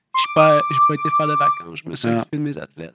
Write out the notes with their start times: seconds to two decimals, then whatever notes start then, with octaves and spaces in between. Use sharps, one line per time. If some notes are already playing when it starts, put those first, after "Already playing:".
0.14 C6
0.24 D6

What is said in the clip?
J'ai pas, pas été faire de vacances. Je me suis occupé de mes athlètes.